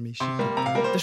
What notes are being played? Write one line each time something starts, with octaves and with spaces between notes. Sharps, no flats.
C3 C6
G3 A#3
C3 A#5
F5
G3 A#3 A#4
C5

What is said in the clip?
Mischung gibt. Ja. Das